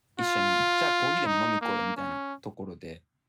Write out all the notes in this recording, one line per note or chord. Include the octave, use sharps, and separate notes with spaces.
F4
D#4
A#3
C#4